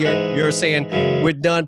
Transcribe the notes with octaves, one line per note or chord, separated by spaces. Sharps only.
G#2 E3 G#3 D#5 F#5
F#2 C#3 E3 G#3